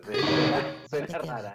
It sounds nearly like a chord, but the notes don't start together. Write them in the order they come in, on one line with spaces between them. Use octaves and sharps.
G#4 G4 D#4 D#5 C#5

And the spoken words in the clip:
Sí, Ah, suena, suena bate que rara.